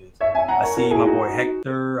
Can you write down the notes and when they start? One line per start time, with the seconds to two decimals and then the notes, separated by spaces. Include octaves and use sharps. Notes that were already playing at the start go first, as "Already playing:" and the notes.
0.20 C#5 E5
0.34 E5 G#5
0.48 F#5 A#5
0.63 A#4 C#5
0.77 F#4 A#4
0.90 E4 G#4
1.05 D#4 F#4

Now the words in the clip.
is. I see my boy Hector.